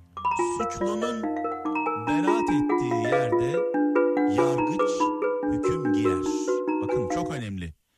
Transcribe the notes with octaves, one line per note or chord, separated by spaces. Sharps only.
D6
B5
A#5
F4 G#5
A#4 F5
F4 D5
A#4 D#5
D#4 F5
F5
A#4
F#5
D#4 D6
A#5
A#4 G#5
D4 A#5
F4 G#4 A#5
A#5
D4 G#5
F4 G#4 F#5
F4 F5
D#5
G#4 B4 F5
F4
G#4 B4
D4
F4 G#4 B4
D4 F#5
F4 G#4 B4 G#5
D#4 A#5
G#4 B4 D6
D#4 B5
G#4 B4
D4
F#4 A#4
D4
F#4 A#4
D#4
F#4 B4
D#4 A#5
F#4 B4 G#5
D#4 F5